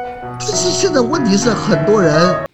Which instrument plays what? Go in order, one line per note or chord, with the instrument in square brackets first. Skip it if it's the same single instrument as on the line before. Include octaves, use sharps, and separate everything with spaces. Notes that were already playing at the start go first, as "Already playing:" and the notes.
Already playing: [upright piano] B3 F#5
B2
F#3 E5
F#3
C#3
D#2
E3 E5
D#2 E5
D#5
C#5